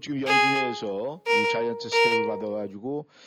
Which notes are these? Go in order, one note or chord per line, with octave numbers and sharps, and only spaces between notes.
G#4
A#4
A#4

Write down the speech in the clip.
지금 연준에서 이 자이언트 스텝을 받아가지고